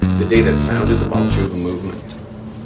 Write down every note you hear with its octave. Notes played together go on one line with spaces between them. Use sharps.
F#2
D2
A#2
F#1
A2
G#1